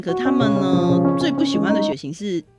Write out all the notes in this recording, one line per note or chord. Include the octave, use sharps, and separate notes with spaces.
F#4
C#4
C#3
C#4
F3
C#3
C#4
C#4
C#4
G#3
D#4